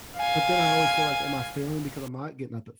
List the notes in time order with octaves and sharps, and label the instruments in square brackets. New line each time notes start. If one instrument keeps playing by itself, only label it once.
[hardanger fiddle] F5 G#5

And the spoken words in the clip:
but then I always feel like, am I failing because I'm not getting up at